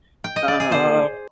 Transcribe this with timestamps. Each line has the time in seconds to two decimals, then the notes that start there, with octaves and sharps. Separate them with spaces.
0.24 G5
0.36 D#5
0.48 D5
0.60 G#4
0.72 C5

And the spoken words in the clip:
Uh, uh,